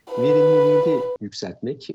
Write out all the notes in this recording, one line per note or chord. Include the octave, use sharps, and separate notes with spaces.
B4